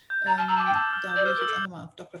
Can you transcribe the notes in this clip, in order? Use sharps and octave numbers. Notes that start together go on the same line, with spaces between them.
G6
A#5 A6
A5 F6
A#5 E6
A5 D6
G5
A5 E6
F6
G6
D5
C5 F6
A#4
E6
A4